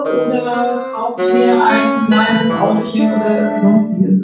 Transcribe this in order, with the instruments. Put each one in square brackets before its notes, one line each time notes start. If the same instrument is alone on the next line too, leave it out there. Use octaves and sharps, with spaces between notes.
[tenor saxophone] D#3
C4
F#3
C#4
B4
E3
[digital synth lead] D4 [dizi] E5